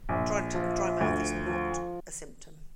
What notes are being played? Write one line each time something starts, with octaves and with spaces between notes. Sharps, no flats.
A#1
F3
D2
F3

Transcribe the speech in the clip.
dry t- dry mouth is not a symptom.